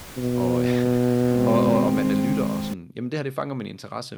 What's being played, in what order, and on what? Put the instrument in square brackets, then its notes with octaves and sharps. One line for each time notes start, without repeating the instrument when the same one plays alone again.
[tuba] B2
[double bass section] D#3 G#3 C4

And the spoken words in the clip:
og, og, og, og man er lytter og sådan, jamen det her det fanger min interesse,